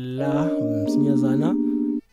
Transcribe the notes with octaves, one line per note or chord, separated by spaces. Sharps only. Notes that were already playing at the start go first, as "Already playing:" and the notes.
C#4 D4 A#4 C#5 D#5
A#3 B3 D4 G4 G#4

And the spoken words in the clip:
la msinyazana.